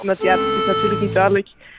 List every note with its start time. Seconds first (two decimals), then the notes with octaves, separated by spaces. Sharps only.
0.21 C#2 C4 A4
0.61 A1 A2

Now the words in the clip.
Omdat ja, het is natuurlijk niet duidelijk.